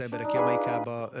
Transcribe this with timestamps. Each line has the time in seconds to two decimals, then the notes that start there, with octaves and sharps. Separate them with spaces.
0.12 D4
0.24 D#4
0.35 D4 F4 G#4 B4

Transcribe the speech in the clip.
emberek Jamaikába